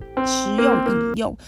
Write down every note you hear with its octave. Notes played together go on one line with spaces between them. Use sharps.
C4
A#3
C4
A#3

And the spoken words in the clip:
食用饮用。